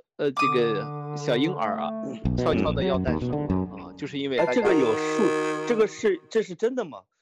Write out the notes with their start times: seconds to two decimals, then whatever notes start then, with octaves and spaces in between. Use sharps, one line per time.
0.37 D3 D6 D#6
1.59 A3
2.25 B1
2.38 B2
2.53 F#2
2.67 A#1
2.82 F#3
2.94 F#2
3.07 D#2
3.21 B2
3.33 D3
3.50 F#2
4.37 B4 A5 C7
4.65 D#3 F#4 A#4